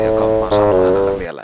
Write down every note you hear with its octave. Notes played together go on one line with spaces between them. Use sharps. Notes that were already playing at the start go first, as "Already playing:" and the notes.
Already playing: A2
G#2
F#2
G2